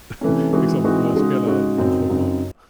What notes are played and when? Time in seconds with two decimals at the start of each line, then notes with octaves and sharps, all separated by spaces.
0.21 C3 E3 A3 C#4
0.53 E3 G#3 C4 D#4 F#4
0.84 E3 G#3 C4 D#4 F#4
1.15 C#3 G#3 D#4 F#4
1.47 C#3 G#3 D#4 F#4
1.78 F#2 C#3 F#3 C4 D#4
2.10 F#2 C#3 F#3 C4 D#4